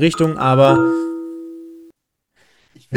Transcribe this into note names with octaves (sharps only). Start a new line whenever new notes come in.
D#6
E6
E4 B4 D#6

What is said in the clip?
Richtungen, aber